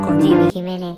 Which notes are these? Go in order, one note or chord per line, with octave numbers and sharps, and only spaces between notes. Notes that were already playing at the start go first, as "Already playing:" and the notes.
Already playing: G2 D4
D3
D#3
F3 F4